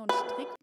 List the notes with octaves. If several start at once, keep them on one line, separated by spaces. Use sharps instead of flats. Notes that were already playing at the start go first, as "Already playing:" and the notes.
B4